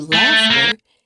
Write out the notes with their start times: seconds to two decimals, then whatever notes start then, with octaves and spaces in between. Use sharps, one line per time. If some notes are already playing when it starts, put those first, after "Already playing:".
0.13 A3
0.51 A#3